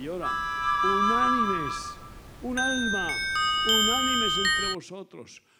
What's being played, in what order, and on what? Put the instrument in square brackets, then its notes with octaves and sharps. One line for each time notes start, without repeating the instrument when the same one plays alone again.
[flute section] B5 D6 E6 G#6
[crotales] G6
C#7
D#6
G7
C#7
A#6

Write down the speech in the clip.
lloran, unánimes, un alma, unánimes entre vosotros,